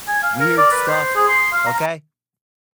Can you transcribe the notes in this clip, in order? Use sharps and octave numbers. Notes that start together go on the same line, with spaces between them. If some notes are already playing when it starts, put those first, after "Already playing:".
G#5
F5
A#4
D5
B4
C5
G#4
C6
F5
A#5